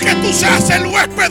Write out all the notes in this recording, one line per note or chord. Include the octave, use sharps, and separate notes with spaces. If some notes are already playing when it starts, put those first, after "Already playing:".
Already playing: G2 F3 C4
G2 F3 C4 C5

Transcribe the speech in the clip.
que tú seas el huésped